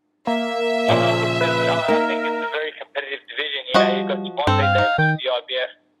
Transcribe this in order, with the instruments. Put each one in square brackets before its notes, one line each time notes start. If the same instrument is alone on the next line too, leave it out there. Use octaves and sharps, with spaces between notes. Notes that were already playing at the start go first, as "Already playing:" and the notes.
[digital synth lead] A#3 [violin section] E5
[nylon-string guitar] A#2 C#3 F3
[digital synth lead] B4
[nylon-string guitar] A#3 D#4 [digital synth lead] A#4
[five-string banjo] F3 F#4 D#5 [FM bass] G3
[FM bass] G2 [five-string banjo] C4 [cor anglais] A4
[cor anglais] F5
[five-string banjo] D#4
[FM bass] D#3 [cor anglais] G5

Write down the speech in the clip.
Well, look, I think it's a very competitive division. You know, you've got Gervonta Davis with the IBF,